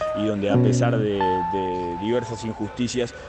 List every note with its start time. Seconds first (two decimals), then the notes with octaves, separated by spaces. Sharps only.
0.01 D#5
0.50 B2 C#4
1.21 A5